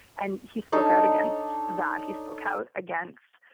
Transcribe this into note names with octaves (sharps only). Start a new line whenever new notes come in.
D4 D#4 A4 C#5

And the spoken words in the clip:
And he spoke out against that. He spoke out against